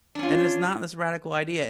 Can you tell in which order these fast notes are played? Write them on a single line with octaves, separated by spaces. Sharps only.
D4 C#4 F4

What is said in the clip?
and it's not this radical idea.